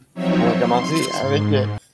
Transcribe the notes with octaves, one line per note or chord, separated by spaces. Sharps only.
F3 F#3 C4 D#4 C#5 E5
C6
G#2